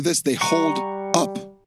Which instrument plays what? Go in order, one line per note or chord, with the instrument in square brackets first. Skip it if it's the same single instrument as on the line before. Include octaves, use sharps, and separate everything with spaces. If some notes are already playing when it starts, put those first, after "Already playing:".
[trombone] G3 [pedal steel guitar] F#5 A#5 C#6